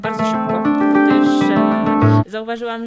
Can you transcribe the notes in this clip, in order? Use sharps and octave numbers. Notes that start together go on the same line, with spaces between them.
A3
A3
C4
A3
D4
G4
G4
C4
C4
G3
A3
D4
A3
A2